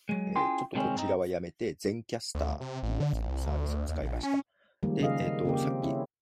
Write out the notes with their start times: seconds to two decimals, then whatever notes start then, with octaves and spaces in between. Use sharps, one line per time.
0.09 F#3 G#3
0.36 C#4 E4 F4 G#4 G5 C6
0.75 C3 D#3 G3 G#3 C4 C#4
0.95 G2 C4 D4 D#4
2.35 D2
2.61 C3
2.83 A1
3.00 D3
3.13 A1
3.28 C2
3.47 D2
3.68 D2
3.89 D#2
4.02 A#1
4.23 C#4
4.83 D#3 F3 G3 G#3 A#3
5.01 C#3 G#4 D#5 F5
5.45 C#3 A#3 G4
5.60 C4
5.82 C#4 E4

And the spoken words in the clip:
えーちょっとこちらはやめて、全キャスターっていうやつ、サービスを使いました。で、えっ、ー、と、さっき